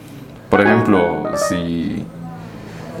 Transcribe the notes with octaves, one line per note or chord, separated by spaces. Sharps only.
F#5
G#3 D#4 F#4 G#5
F#5
D#5
D5
D#5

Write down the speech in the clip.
por ejemplo, si